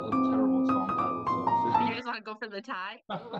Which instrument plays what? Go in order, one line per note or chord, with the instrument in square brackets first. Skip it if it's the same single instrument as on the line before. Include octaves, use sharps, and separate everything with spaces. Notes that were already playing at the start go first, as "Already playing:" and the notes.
Already playing: [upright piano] D#6
[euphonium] C4 [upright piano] D6
[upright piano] D#6
D#6
D6
C6
A#5
A5